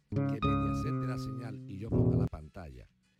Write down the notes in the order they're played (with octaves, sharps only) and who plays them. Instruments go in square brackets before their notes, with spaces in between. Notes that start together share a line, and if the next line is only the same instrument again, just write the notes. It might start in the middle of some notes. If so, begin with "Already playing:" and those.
[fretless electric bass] G#2 C#3
[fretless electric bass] C#2 G#2 C#3 [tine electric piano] D#6
[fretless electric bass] C3
[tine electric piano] A1 E2 B2